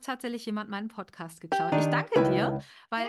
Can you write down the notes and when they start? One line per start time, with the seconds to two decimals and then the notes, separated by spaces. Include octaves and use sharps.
1.52 G4
1.72 D#3 D4 D#4
2.16 C#2 D#3 E4 B4